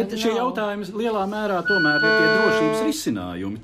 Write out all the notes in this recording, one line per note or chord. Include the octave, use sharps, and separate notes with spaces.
F#6
A3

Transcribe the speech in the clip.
bet šie nav... jautājumi lielā mērā tomēr, ja tie drošības risinājumi,